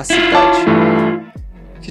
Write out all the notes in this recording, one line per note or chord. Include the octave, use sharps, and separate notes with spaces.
E4 F4
C#5 A5 D6
G2 E3 A3